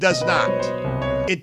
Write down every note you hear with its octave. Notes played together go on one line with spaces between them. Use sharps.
B2 D#5
B4
C5
C#5
F#3
C5
C2
C#5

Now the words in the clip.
does not. It